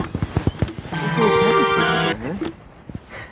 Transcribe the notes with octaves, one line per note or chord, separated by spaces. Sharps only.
D3 E3 G6
G4 A#4 C6 D6
E3 F5 F#5 C6 F#6 G#6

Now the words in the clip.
Was ist denn jetzt meine Schuld, Digga? Hä?